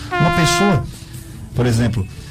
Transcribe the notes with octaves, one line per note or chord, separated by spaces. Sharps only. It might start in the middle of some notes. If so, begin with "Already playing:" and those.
F4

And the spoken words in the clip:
Uma pessoa, por exemplo,